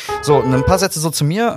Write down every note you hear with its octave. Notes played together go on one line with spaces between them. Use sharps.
G#4
A4
B4